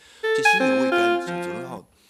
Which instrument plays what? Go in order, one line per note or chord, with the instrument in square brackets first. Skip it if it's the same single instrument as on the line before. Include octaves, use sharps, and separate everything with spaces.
[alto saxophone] A4
G#5
C4
F4
F3